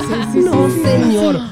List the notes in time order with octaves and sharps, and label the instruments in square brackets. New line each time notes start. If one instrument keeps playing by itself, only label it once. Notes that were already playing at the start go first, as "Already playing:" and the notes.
Already playing: [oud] C#3 [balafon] D4
[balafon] A3
[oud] B2 [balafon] F#3
[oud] A#2 [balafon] F#3